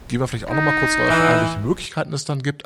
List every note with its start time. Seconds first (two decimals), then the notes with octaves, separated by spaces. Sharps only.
0.50 D#4
1.08 E3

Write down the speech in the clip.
Gehen wir vielleicht auch noch mal kurz darauf ein, welche Möglichkeiten es dann gibt.